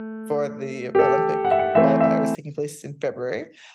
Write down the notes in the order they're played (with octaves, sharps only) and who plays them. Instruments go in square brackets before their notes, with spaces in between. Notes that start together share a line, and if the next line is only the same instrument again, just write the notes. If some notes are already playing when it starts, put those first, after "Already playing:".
Already playing: [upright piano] A3
G4
A4
F#5
E5
F#5
E3 A3 C4 E5
E5